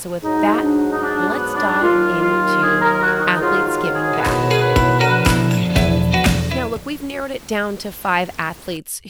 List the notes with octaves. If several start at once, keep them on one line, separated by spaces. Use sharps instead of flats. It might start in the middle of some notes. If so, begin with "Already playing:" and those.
G#2 F#3 D#4
D4
D#4
D4
B3
D4
D#2 D#3 F#3 F4
F4
G#4
A#4
F#4
D#4
G#2 D#3 F#3 F4
F4
G#4
B4
G#4
A#4
B4
D3 F3 A#4
B4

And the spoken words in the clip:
so, with that, let's dive into athletes giving back. Now, look, we've narrowed it down to five athletes